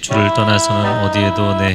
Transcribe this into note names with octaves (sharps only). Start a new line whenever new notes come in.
G3 C#4 E4
G3 B3 D#4
D#4
E4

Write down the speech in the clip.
주를 떠나서는 어디에도 내